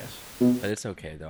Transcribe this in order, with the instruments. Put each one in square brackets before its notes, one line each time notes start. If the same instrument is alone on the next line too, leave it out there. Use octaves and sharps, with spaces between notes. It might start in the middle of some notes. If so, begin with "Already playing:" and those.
[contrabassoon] B2